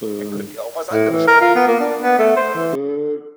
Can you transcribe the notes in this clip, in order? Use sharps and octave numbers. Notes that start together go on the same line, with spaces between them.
A2
E3
A#4
F4
B3
A#3
D4
B3
A3
C5
E3